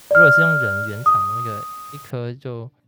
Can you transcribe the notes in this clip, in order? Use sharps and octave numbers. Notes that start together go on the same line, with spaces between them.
D5 F6
D#6